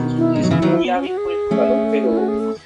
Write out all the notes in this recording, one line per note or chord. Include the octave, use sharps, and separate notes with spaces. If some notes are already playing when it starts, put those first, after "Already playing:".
Already playing: B2 D#3
E4
G#3 D#4
F#3
C#3 E3 E4
D#3 F#3
B3
C#4
F#4
G#4
A3 C#4
A4
G#4
E4
F#4
G#4
A4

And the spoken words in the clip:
Es, es muy hábil con el balón, pero